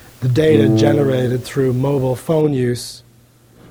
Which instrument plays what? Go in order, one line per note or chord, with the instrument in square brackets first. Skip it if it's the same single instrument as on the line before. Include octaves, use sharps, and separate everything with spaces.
[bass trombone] A2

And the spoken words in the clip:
the data generated through mobile phone use